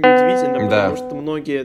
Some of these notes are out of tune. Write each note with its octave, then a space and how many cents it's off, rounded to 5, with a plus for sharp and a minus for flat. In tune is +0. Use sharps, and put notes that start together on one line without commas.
B3 +35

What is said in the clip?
неудивительно, Да. потому что многие